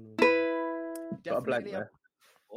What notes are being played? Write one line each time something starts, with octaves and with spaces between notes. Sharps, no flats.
E4 B4